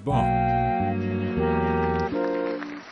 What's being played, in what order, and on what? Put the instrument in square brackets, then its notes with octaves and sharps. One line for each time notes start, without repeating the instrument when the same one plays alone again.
[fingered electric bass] B1 [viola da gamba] F#3 A#3 [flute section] F5 G5
[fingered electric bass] G2
[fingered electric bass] E2 [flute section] G4 A#4
[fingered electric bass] D4 [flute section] F4 A#4 C5